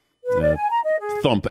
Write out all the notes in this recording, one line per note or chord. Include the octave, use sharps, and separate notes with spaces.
B4
D5
G#5
A#5
D#5
G#4